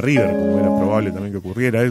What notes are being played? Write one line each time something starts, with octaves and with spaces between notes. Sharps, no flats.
G#3 C#4 D5 G#5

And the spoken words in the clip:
River, como era probable también que ocurriera.